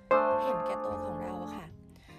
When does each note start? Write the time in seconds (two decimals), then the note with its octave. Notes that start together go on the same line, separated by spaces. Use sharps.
0.11 A3 D4 G#4 C5